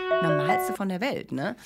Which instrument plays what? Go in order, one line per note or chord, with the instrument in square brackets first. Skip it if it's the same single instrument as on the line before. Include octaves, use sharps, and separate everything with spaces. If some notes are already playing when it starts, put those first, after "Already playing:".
Already playing: [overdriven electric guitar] F#4
[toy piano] E5
D5
F#5